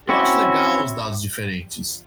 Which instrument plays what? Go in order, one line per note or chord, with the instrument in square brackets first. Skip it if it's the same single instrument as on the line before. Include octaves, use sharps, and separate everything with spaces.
[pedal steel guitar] C4 C#4 E4 F#4